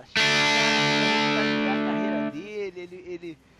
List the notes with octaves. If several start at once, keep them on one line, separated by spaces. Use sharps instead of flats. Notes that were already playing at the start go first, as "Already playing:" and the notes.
A3 D4